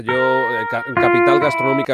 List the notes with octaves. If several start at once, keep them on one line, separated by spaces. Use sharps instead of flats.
A#4
F4
E4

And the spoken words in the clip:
Yo, ca- capital gastronómica